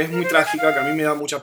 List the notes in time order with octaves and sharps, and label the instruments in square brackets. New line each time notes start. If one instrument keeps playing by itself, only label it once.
[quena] A#4
C5
D5
G#5
F5